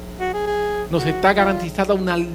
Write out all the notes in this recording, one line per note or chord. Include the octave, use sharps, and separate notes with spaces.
F#4
G#4
G#4
F#4
F4